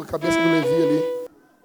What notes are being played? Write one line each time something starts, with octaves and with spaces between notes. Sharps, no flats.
E4
B4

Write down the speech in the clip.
a cabeça do Levi ali.